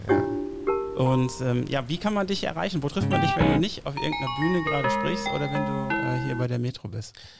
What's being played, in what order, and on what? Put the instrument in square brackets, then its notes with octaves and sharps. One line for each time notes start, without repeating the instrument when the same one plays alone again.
[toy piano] D4 E4 F4 G4 C#5
G4 A#4 A5
A#5 C6
[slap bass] G#2 C#3
[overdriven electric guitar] G4
[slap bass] B1 [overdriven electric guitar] G#3 C#4
[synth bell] A#5
G#5
C#6
A#6
A#4
G#3
G5
G#3
E4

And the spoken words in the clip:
Ja. Und ähm, ja, wie kann man dich erreichen? Wo trifft man dich, wenn du nicht auf irgendeiner Bühne gerade sprichst oder wenn du äh, hier bei der Metro bist?